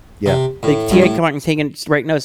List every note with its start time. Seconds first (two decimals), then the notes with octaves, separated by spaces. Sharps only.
0.26 C3
0.63 A2
0.91 G2
1.02 A2